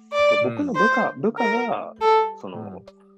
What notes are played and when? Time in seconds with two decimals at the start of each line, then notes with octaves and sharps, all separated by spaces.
0.13 D5
0.75 C5
1.38 A#4
2.01 A4